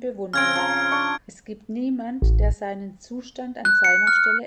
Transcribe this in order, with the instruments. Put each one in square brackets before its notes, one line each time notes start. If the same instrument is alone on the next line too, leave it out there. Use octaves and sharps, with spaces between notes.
[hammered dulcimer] C#3 C4 [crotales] F6 G#6 D7
[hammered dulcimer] F3 A#5
D4 C#6
[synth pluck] A1
[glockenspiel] F#6
C#7
F6